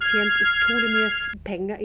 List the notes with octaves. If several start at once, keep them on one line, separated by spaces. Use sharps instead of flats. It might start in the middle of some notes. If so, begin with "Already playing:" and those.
F6 G#6 C7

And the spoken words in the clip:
tjent utrolig mye penger